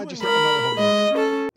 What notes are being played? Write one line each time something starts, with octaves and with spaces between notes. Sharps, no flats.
A#4 B5
G#3 D#5
C#4 A4